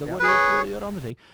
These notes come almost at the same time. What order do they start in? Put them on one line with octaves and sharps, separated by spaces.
B4 G#4 C#5